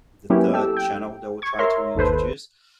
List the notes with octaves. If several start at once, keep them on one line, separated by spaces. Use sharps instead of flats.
F#3 A#3 B3 C#4 E4 G4
G4 A4 E6
G5
C#6 G#6
A#4 C#5 E5 A#5 C6
G1 D#2 A4 B4 C5